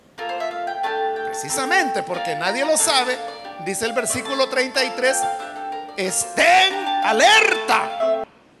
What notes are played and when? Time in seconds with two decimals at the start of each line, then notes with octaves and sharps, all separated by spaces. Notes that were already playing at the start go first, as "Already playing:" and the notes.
0.18 A#3 F4 A4 A#4
0.29 C5
0.40 E5
0.51 F5
0.67 G5
0.83 A3 D4 G4 A5
1.16 G5
1.33 A5
1.49 A3 C4 G4 A#5
2.14 A#3 D4 F4
2.47 A#5
2.62 A#5
2.79 A#3 D4 A4 A5
2.90 A#5
3.01 A5
3.12 F5
3.28 D5
3.45 D4 G4
3.85 F5
3.97 E5
4.09 A3 C4 E4 D5
4.25 A5
4.74 A#3 F4 A4
5.07 G5
5.23 F5
5.39 D4 G4 E5
5.55 A4
5.72 A#4
5.89 D5
6.05 A#3 F4 A4 A#4
6.21 C5
6.37 C5
6.54 C5
6.70 D4 G4 A#5
6.86 A5
7.02 F5
7.18 A5
7.35 A3 E4 A4
7.51 A5
7.68 G5
7.78 E5
7.90 F5
8.00 A3 C4 G4 E5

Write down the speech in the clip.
Precisamente porque nadie lo sabe, dice el versículo 33, estén alerta,